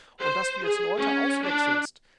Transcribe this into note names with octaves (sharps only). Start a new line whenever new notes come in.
C5
G#4
C#4
D4